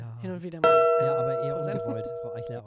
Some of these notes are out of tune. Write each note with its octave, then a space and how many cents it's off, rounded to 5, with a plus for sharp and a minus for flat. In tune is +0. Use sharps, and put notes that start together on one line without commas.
A#4 +40 E5 +0 E6 +35